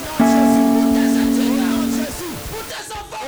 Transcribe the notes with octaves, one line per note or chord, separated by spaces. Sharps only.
A#3 C#4 A4 E5 G#5